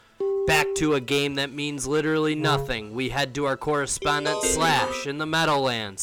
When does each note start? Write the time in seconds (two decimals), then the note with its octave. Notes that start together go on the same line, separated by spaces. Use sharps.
0.20 G4
2.36 C#3
4.02 G4 D5
4.25 G#4 B4 D#5 A5 C6 D#6
4.43 C4 F4 F#4 A4 A#4 C5
4.60 B3 G4 C#7
4.76 C5 B5 D6 D#6 G6
4.90 D#6 E6 B6 D7 D#7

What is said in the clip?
Back to a game that means literally nothing. We head to our correspondent Slash in the Meadowlands.